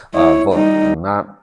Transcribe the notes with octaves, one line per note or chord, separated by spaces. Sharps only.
E4 C#5
G3 D#4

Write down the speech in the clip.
а, в, на,